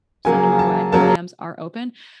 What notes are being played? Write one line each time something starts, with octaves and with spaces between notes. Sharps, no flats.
C#3 F#3 A#3 G#5
A5
C#3 F#3 A#3 A5